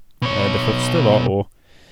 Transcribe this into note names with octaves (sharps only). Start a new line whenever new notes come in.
B2 C#5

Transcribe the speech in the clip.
Eh, det første var å